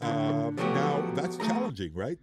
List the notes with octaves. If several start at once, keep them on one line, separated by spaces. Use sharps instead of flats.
D3
F3 F#3 A3 B3 F#4 G4
A3 G#4 A#5